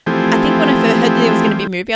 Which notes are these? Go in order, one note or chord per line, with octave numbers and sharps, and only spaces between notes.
E3 F3 A3 C4 G4 G#4